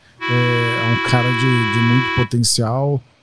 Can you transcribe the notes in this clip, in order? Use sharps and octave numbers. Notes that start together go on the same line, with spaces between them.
E4 F#4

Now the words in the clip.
é, é um cara de, de muito potencial.